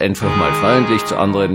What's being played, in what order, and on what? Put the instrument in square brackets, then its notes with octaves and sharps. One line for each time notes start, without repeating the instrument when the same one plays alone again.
[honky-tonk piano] D#3 [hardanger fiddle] G#3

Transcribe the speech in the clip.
einfach mal freundlich zu anderen